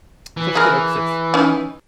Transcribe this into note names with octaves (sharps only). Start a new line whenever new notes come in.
E3
G#4 A#4
C#4 D#4